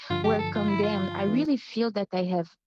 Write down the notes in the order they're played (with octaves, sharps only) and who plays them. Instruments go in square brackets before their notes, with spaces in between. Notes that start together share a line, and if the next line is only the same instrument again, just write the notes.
[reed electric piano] G2 D3 F3 [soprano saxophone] F4
[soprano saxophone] G4
A4
F4
E4
F4
[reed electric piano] E3 B3 D4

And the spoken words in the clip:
we're condemned. I really feel that i have